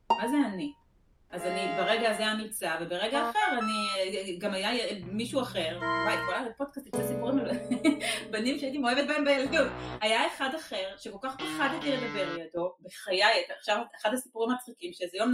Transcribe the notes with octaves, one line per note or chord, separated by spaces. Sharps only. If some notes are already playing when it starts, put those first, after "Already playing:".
A#5
G#3 F5
A#3
F#5
E6
B1 G3
E4 A#4 C6
C2 G#3 A3 B3 D4 A4
B1
D#3
D2
D3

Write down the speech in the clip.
מה זה אני? אז אני ברגע הזה אמיצה, וברגע אחר אני, גם היה מישהו אחר, וואי, כל הפודקאסט יצא סיפורים על בנים שהייתי מאוהבת בהם בילדות. היה אחד אחר שכל כך פחדתי לדבר לידו, בחיי, עכשיו אחד הסיפורים המצחיקים, שאיזה יום